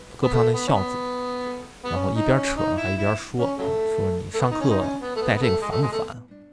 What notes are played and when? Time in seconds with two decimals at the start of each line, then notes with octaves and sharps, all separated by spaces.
0.22 B3
0.33 A3
0.54 B3
0.67 C#4
0.74 B3
1.85 B3
1.96 C#4
2.16 D#4
2.36 C#4
2.57 D#4
2.77 E4
2.97 E4
3.38 C#4
3.58 C#3 F#3 A3
4.34 A3
4.39 B3
4.51 D#4
4.61 C#4
4.70 D#4
4.81 C#4
5.01 B3
5.16 A3
5.21 B3
5.36 B3
5.41 A3
5.61 G#3
5.71 A3
5.82 G#3
5.92 A3